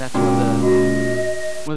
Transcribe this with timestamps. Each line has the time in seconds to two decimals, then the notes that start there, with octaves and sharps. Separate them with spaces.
0.14 C#2 A#2 F#4 D5 G5
0.63 F#4 D#5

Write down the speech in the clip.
that's one of the one